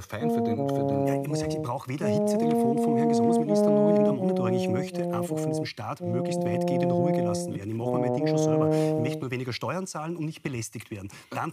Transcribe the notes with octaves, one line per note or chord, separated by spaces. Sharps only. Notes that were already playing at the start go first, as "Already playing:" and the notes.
A#3
C#3
D#3
G#3
A#3
A#3
G#3
F#3
F3
D#3
F3
B2
D#3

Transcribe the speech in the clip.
fein für den... Für den ja, ich muss sagen, ich brauche weder ein Hitzetelefon vom Herrn Gesundheitsminister noch irgendein Monitoring. Ich möchte einfach von diesem Staat möglichst weitgehend in Ruhe gelassen werden. Ich mache mir Ding schon selber. Ich möchte nur weniger Steuern zahlen und nicht belästigt werden. Dann